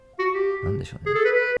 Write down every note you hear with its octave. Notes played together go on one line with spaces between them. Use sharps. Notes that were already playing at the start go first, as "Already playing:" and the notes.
F#4
G4
G#4
A4
B4
B4